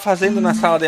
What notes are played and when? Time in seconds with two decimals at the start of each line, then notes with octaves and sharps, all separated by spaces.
0.23 A3
0.56 F3